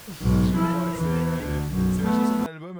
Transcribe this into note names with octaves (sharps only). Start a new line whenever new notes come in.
B1 G#2
F3 E4
E2 E3
D2 D3
B1 F#2
A3 B3